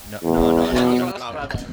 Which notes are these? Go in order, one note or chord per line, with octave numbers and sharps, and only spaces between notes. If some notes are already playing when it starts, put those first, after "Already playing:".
E2
B2